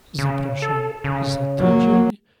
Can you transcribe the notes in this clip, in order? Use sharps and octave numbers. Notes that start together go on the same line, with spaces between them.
C#3
A4
C#3
F#3 A#3